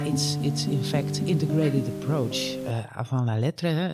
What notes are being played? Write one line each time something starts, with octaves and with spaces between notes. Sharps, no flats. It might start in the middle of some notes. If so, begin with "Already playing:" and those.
Already playing: D3
D3
A#3
G3
D3
G3
D#4
G3
C4
C4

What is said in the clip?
It's it's in fact integrated approach uh, avant la lettre.